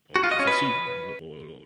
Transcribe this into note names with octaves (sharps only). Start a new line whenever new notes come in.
F#4
F4
D#5
C#4
B4